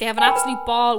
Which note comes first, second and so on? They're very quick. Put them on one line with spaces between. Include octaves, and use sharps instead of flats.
G#5 G5 A#4 B5 B4